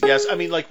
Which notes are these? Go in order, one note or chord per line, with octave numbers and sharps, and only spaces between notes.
G#4